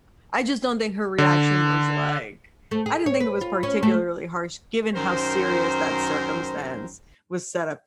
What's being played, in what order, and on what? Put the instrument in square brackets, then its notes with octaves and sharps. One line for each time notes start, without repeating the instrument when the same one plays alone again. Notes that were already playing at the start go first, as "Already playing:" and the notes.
[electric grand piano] D3
[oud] A3
G#4
C#5
B4
F4
C#4
A3
[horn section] F#2 D#3 A#4 C5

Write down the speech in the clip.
I just don't think her reaction was like, I didn't think it was particularly harsh given how serious that circumstance was set up